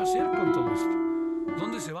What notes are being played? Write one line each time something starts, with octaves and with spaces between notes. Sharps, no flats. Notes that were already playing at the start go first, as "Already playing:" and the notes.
Already playing: F#4
E4
F4
E4
D4
D4
D#4